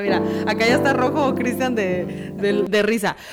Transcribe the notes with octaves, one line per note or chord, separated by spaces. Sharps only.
G2 E3 A3 D4 F4
G2 D3 G3 B3 E4
G2 F3 C4 E4
F2 D3 G3
F3 C4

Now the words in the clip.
Mira, acá ya está rojo Cristian de, de, de risa,